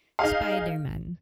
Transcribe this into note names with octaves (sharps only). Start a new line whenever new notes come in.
D#4 G#4 F5